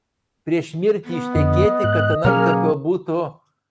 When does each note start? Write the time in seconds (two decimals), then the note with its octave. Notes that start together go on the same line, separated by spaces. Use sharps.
1.05 B3
1.35 F2 D3 D#5
1.84 G#2 F#6
2.25 B2 F#3 A#3 C#4 G#4 A#4 F6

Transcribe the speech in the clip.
prieš mirtį ištekėti, kad ant antkapio būtų,